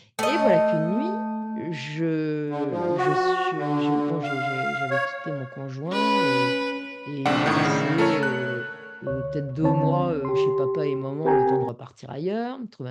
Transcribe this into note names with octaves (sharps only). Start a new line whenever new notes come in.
A3 D#5
D3
F3
F#4
D3
F5
C#5
C#4 B4
A#1 A3 C4 D4 F#5
A2 D#3 D4
C#3
A3 A4 A#4 C#5
F#6
D2 C#5
D2 D3 C4 C#5 A5
G4 C6
C4 G4 A#4 G5 G#5 A#5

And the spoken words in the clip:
et voilà qu'une nuit, je je je bon, j'avais quitté mon conjoint, heu et j'ai passé, heu heu, peut-être 2 mois, chez papa et maman, le temps de repartir ailleurs, de trouver